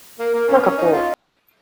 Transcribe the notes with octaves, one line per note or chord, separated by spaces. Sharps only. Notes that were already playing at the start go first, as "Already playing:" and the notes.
A#3
A#3
C#4
B3
C#4
D#4
F4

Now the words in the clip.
なんかこう、